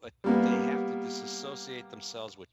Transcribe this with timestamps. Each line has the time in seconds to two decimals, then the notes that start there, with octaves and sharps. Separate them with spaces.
0.24 G3 A#3 B3